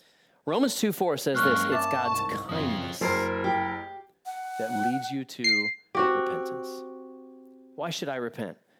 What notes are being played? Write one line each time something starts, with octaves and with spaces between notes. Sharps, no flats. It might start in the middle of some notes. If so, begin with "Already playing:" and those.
G2 F#3 G#3 A#3 C#4 C#6 F6 F#6
E5 A5 D6 A6
C2 G#2 C#6
A#1 F#2 C#3 F3 C4 D#6
F#1 E4 A#4 C5 C7
G4
F#5
C7
C4 F#4 G4